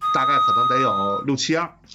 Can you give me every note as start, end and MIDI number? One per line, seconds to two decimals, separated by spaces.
0.02 1.18 87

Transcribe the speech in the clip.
大概可能得有六七样。